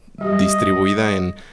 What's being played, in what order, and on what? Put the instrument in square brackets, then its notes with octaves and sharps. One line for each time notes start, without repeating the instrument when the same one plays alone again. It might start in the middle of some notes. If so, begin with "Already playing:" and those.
[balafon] G3 G4 [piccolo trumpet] D#5